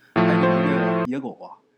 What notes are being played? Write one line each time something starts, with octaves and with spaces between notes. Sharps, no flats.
A2 F3 A3
C5